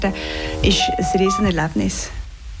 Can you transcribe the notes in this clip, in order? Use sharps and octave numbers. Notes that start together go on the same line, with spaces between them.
D#2
F#5
D6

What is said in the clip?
kann, ist ein riesen Erlebnis.